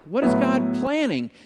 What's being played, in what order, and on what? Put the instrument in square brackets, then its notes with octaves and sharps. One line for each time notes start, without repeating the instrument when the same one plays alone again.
[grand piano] A2 F#3 B3 E4